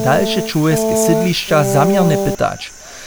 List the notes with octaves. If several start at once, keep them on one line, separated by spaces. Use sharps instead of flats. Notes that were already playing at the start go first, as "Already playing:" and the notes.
Already playing: A3
A3
G3